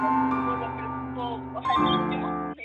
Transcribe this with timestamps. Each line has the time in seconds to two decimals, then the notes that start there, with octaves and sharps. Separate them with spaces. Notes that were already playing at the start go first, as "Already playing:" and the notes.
Already playing: E2 C3 A5 C6
0.31 D6
1.65 C6
1.76 D2 D3 F3 D6